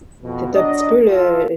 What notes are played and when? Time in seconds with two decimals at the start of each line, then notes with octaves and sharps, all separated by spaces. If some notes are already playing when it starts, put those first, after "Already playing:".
0.23 F2 B2
0.54 F#3 D4 D#5
1.08 F4 A4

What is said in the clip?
c'est un petit peu le.